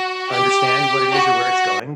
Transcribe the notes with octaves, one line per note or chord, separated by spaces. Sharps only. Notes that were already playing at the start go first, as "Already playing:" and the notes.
Already playing: F#4
G4
F#4